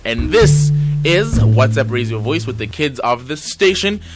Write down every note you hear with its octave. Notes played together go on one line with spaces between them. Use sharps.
D#4
D3 F4
A2 D4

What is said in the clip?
And this is WhatsApp Raise Your Voice with the kids of the station.